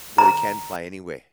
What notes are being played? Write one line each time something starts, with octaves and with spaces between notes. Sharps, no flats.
A#5